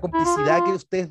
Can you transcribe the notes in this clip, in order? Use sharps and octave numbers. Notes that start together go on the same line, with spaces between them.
E4
F4
G#4
F4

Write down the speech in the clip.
complicidad que ustedes